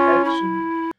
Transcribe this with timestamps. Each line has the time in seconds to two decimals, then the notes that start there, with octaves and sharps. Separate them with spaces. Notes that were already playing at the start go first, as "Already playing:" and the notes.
Already playing: C#4 F4
0.25 E4